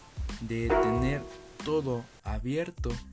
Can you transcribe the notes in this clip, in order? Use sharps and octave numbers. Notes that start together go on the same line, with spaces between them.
E4 F#4 A#4 F#5